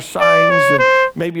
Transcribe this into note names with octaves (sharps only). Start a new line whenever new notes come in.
D5
C#5
C5